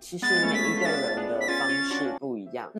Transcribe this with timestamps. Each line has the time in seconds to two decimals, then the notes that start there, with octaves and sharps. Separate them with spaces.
0.22 G#3 B3 A6
0.36 B3
0.43 A3 C#4 A6
0.54 B6
0.64 A3 C#4
0.77 F4
0.81 B6
0.85 B3 D4 A6
1.17 B3 D4
1.41 B6
1.48 C#4 F4 A6
1.69 C#4 F4
1.91 D4 F#4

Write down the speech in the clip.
其实每一个人的方式不一样。